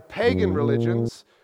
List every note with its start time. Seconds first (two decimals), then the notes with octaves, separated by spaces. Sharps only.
0.25 F#2
0.58 A#2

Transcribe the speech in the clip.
pagan religions